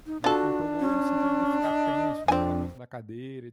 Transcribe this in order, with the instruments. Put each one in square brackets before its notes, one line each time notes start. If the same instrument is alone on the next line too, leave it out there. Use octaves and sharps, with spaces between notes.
[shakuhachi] D#4
[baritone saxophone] D4 [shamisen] F4 A4 [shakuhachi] F#4
[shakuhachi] C#4
D#5
[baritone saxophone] F2 [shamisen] C4 G#5 [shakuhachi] D4